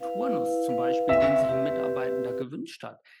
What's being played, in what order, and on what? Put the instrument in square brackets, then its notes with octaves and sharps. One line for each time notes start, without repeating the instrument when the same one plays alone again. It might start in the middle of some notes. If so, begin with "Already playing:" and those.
Already playing: [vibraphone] E4 B4 F5
E4
B4 F5
[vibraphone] C4 [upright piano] E5
[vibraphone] G4 B4